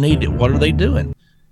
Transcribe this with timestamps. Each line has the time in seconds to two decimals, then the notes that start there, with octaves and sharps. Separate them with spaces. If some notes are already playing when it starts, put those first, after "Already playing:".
0.10 D#2 C3 E3 D4
0.27 A1 D2
0.53 D#2 D3 A3 B3
0.97 C#3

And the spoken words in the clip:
need it. What are they doing?